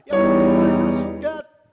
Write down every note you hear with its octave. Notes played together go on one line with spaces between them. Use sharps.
E2 G3 D#4 E4 C#5